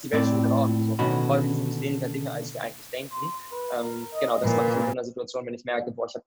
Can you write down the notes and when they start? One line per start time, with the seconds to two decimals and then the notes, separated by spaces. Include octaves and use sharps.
0.13 A2 C4 D5
0.99 B2 D3 D#3 C#4 F#4 B5
3.12 C6
3.52 B4
3.82 A#4
4.14 D#5
4.45 A#2 B4